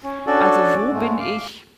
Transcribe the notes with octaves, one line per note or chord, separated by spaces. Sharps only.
C#4
C#4 D4 F#4 A4 D5
G#2 G#3 A3
F5 D6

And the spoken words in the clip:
Also wo bin ich